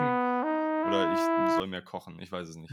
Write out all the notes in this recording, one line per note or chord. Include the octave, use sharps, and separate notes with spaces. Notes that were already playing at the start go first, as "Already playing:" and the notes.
Already playing: B3
D#4
E4